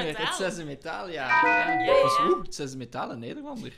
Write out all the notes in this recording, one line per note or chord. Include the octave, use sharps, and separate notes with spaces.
A#5 B5 D#6 G6 A#6 D7
D#4 B4 F5 F#6 B6 D#7
E4 F#5 B6
G4 A4 C5 C#5 C6
D6
D6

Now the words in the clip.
Het zesde metaal, ja. Ja, ja, was, oeh, het zesde metaal, een Nederlander.